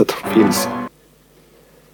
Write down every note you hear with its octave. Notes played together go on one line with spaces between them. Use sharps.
A#1 G2 A#2 C#3 G3 D4
B1 G2 A#2 G3 B3
B1 A#2 B4 C#5 C6
B2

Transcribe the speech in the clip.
att de finns.